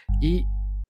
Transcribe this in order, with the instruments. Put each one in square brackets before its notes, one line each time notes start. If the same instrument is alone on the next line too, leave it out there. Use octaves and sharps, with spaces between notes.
[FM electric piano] G1